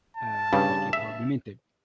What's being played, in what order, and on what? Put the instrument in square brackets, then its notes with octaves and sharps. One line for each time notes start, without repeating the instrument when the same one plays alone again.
[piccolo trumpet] A5
[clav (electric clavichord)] G2 C#3 G3
E5